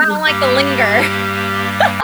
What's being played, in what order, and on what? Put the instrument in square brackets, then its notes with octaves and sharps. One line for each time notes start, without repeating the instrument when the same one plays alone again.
[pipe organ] G2 G3 A#3 G4